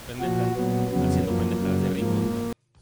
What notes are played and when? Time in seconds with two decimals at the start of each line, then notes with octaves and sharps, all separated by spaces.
0.20 A#2 F3 F#4
0.55 A#2 F#3 B3
0.90 F2 C#3 F#3 B3
1.26 F#2 F3 A#3
1.61 F#2 C#3 F#3
1.96 G#2 F3 A#3